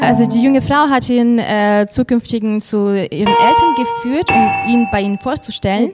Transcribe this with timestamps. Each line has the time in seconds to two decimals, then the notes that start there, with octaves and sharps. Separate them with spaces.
0.01 D3 B3 C4 A4 E5 F#5
3.26 A#4
4.29 G5 C#6 E7